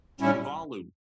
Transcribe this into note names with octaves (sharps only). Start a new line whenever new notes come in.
A2 G3 C#4 E4